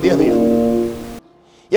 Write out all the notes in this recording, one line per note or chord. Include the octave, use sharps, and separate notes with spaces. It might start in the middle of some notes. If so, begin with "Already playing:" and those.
F#2
C#3
D#3
A#2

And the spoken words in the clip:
10 días. Y